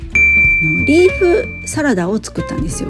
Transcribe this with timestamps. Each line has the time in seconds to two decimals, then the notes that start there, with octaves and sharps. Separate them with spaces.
0.15 D7